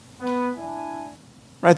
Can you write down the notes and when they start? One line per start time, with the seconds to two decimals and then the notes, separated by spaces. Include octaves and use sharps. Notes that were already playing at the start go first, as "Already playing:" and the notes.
0.21 B3
0.56 D4 E4 G#5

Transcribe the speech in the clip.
Right?